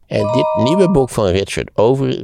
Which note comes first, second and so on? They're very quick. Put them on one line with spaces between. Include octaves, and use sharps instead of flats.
D#5 B5 D6 A#5